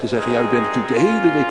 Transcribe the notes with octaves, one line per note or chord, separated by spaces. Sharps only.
G#3 C4 D#4 G#4
A#3 C#4 F4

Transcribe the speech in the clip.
te zeggen, ja u bent natuurlijk de hele week